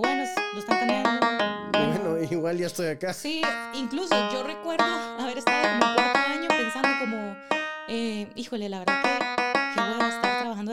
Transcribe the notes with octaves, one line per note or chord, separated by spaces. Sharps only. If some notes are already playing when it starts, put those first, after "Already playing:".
F#4
G#4
F#4
G#3
A#3
A#3
G#3
G#3
A#3
G#3
A#3
B3
G#3
A#3
B3
C#4
D#4
C#4
D#4
C#4
B3
B3
B3
C#4
A#3
A#3
B3